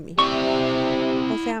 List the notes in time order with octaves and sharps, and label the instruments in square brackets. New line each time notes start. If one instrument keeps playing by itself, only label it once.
[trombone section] C3 G3 G4 [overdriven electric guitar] C4 E5 [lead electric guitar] E4 D5 [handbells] C#6